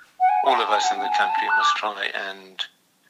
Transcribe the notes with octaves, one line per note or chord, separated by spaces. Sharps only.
F#5
G#5
B5
A5
G#5
F#5
F#5
A5
G#5
A5
F#6
D6